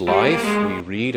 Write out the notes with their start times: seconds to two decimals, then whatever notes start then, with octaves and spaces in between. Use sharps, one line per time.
0.08 G3
0.27 A#3
0.44 G#3